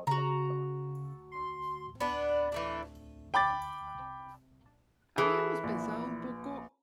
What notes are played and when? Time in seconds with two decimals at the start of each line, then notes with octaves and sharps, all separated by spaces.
0.07 C#3 F#4 A#5
1.32 C6
2.00 B3 D4 D5
2.52 E3 A3 D4
3.34 G5 B5 D6 A6
5.18 E3 G#4 A4
5.63 A#1